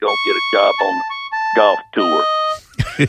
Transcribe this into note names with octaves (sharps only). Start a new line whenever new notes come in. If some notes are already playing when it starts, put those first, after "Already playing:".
C#6
A5
C#6
A5
D#5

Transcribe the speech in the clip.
going to get a job on the golf tour.